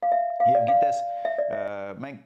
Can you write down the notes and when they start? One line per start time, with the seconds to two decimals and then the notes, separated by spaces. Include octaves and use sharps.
0.03 F5
0.12 E5
0.40 F5
0.55 D5
0.68 F5
1.25 E5
1.38 D5
1.53 E5